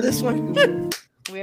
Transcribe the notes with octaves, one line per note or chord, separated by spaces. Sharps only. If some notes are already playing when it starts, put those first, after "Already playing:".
Already playing: A3 A#3
D3
D#4
F3
F4